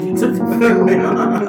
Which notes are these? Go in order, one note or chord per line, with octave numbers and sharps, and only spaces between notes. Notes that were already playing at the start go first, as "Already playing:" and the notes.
Already playing: F#3
A2
A#3
F#3
A#3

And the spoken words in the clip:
You took the freeway on.